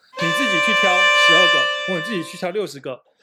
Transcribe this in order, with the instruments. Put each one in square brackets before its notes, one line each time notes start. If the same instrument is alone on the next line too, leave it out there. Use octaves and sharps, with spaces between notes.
[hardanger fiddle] C5 D5